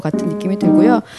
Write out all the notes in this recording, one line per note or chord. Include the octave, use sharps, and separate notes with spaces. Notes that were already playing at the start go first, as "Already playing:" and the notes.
G#3
G3 D#4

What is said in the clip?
같은 느낌이 들고요.